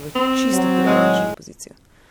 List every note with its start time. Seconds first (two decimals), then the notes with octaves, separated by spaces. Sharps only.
0.15 C4
0.52 F#3
0.86 A2 D#3 G#3